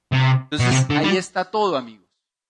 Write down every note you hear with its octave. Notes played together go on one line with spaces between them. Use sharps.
C3
B2
C3
D3
G3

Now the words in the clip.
Entonces ahí está todo, amigos.